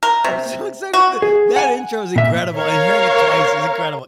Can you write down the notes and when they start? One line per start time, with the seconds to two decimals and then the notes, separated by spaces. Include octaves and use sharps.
0.03 A#4
0.24 C3
0.93 F#4
1.22 G#4
1.56 F#5 G#5
2.16 A#2 E5
2.55 A#4 C#5 F5